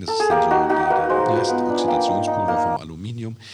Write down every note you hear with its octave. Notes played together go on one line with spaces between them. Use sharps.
A4
G#4
A#3 G4
D#4 F#4
D#4 F#4
A#3 B4
G#3 C5
F4
B4
B3
D4
G#5
A#3 G5
D#4
D#4
A#3